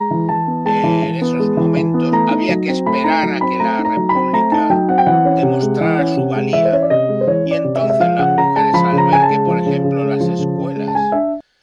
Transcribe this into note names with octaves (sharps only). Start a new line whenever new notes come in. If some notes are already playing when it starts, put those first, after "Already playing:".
Already playing: G#3 A#5
E3
E3 A5
B3
G#3 A5
E3
E3
B3
G#3
E3
E3
B3
A3 A#5
D#4
F#3
C4
A3 B5
D#4 A#5
F#3
C4 B5
A3 A#5
D#4
A#5
F#3
B5
C4
A3 A#5
D#4 A5
F#3 G5
C4 F#5
G5
E3 F#5
C#4
C3
G#3
E3
C#4
C3
G#3
E3 E5
C5
C#4 C#5
D5
C3 D#5
G#3
C5
E3 C#5
C#4
D5
C3
E5
G#3
E5
F3 F5
C#3 F#5
C#3 A#5
G#3 A5
F3 B5
C#3
A#5
C#3 G#5
A5
G#3
F3
C#3
C#3
G#3
F3
C#3
C#3
G#3
A5
G#3 G#5
D4 E5